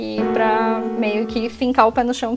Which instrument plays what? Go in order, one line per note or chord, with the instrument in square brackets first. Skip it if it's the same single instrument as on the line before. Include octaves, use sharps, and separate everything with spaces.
[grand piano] A3 A#3 F#4